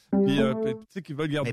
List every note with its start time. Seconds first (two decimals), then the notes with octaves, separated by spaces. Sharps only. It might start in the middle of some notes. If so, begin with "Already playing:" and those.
0.13 G3
0.38 A3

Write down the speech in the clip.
Puis, euh, puis, puis, tu sais, qui veulent garder.